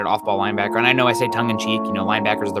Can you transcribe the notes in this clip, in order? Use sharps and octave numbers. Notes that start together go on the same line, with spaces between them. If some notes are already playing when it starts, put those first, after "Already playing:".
Already playing: C4 D#4
C3 F3 A3
F3 A#3 F4
F3 A#3 F4
A2 A3 C#4
A2 A3 C#4
F#2 D#3 A3
D#3 A3